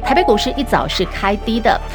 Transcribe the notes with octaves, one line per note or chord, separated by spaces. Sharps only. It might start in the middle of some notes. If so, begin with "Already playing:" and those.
F#5
G#5
F#5
F5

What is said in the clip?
台北股市一早是开低的，